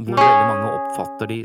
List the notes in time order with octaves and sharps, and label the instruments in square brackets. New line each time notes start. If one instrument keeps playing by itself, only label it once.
[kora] C#4 G#4